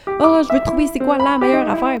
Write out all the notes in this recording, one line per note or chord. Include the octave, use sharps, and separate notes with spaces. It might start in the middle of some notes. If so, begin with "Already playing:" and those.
G4
D6
E5
E4
C4
B5
G4
D#4
E4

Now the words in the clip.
Ah, je veux trouver c'est quoi la meilleure affaire.